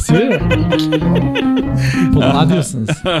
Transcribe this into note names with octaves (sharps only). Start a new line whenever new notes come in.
A#3
A#1 G#2 F3
D#3
F3
D#3
C2 C3 F3
C#4
C4
C2 C3 C#4
C4
F1 F2 C#3 C4